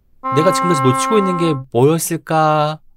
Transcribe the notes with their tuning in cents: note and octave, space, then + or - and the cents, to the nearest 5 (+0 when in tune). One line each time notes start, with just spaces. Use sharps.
C4 +25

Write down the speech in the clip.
내가 지금까지 놓치고 있는 게 뭐였을까